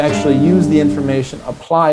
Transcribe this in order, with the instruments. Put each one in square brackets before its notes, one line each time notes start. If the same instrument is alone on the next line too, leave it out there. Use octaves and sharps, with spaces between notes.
[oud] G2 G#3 D4